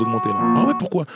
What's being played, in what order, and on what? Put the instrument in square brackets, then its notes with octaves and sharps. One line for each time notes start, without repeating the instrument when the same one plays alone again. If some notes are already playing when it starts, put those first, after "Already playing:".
Already playing: [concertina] F#4
[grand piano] A#2 F3 A#3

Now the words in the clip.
augmenter là. Ah ouais, pourquoi?